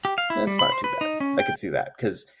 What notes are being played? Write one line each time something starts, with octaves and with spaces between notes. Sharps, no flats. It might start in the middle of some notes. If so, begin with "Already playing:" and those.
G4
F5
E4
G3
B5
C5
B4
D#4
C#4
G5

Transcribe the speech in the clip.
that's not too bad i could see that because